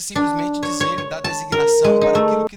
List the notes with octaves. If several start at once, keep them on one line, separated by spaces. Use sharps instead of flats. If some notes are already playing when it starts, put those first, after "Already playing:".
D4
C#5
C#5
C#5
A5
A#4
G#3
D#4
A3